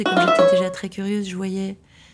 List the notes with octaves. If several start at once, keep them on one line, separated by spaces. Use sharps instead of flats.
F#4
F4
E5
C#5